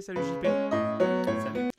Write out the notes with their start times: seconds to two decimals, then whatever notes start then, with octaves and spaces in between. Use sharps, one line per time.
0.16 C#3 B4
0.44 G#3 C#4 C#5
0.71 A2 D#5
1.00 F#3 B3 C#5
1.27 A2 C#5
1.55 B3